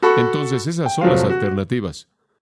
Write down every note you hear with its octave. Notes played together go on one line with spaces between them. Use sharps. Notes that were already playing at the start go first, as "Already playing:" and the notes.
F#4 A4 B5 C#6
G5
F1 F3 F#3 F5
F#4